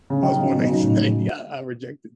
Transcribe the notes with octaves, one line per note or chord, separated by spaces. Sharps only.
C#3
D#3 F#3
C#3
F#3
B2
C#3 D#4
A2
F#3